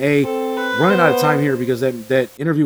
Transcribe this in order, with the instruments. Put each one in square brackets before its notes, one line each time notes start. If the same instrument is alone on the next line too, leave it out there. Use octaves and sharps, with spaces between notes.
[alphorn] C4 [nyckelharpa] A4
[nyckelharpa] B4
[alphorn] B3 [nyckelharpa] C5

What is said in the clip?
A. Running out of time here because that that interview